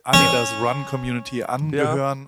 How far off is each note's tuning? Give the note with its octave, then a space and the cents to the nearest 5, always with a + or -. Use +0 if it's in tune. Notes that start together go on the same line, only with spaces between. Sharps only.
C#4 -15